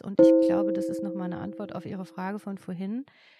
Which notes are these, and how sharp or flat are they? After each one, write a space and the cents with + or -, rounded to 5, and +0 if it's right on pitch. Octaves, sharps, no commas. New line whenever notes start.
E4 -20 C5 -5